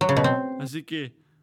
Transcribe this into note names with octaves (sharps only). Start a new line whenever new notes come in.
F#3
C#3
B2
C4